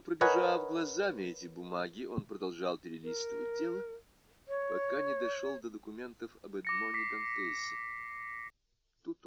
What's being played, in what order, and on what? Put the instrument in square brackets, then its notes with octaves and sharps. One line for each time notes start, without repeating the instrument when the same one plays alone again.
[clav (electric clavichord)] A#4 B4 C#5 D#5 F#5 G#5
[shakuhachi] A#4
C#5
[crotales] D6 A#6 C#7
D6 B6 C7